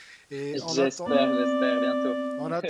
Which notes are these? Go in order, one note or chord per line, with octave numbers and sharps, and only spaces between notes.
B3 C4 D5